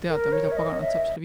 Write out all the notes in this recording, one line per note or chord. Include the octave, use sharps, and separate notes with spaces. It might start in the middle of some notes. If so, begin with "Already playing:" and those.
A#4
C#5
E5
D#5
E5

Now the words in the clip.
teada, mida paganat saab selle